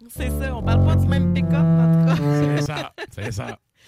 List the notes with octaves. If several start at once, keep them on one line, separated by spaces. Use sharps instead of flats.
D2
F#1
F3
E3
D3